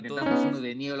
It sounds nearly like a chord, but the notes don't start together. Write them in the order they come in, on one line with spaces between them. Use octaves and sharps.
D#4 C#4 B3